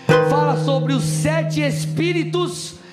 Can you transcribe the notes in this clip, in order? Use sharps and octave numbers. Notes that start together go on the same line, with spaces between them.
D#3 B4 C6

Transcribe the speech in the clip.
fala sobre os sete espíritos